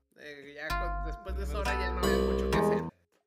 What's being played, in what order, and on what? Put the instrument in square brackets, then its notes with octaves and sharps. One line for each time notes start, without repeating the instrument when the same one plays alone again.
[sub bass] G1 [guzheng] F4
[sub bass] B1
[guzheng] B3 A4
[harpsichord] C2 B5
[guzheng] E2 [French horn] G#3